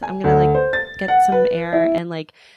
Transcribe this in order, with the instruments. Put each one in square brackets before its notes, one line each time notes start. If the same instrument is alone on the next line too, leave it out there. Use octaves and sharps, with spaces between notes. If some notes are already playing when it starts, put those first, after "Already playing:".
[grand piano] G#5
D2
C5
A6
F#5
B4
E4